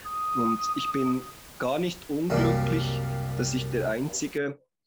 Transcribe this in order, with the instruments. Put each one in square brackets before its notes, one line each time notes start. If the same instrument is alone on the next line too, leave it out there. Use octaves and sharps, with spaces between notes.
[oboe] D#6
[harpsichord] C2 F#2 G3 A#3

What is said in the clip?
Und ich bin gar nicht unglücklich, dass ich der einzige